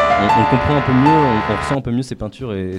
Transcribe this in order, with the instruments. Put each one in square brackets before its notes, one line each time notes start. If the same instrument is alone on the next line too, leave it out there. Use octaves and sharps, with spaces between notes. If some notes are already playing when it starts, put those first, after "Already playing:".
Already playing: [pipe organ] D2 D3 G#3 [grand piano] D5 E5
[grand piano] F5
A5
A5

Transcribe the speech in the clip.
on, on comprend un peu mieux, on, on ressent un peu mieux ces peintures et